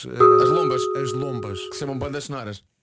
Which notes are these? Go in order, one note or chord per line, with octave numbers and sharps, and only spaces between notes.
F#4 G#4 D#6 E6